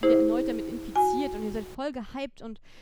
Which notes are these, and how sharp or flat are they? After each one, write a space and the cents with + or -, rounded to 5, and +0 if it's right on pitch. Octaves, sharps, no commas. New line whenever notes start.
E4 -30 G#4 -25 C5 +0
F#4 +0 G#5 +0